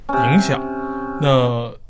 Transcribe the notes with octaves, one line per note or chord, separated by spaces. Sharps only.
C3 C#4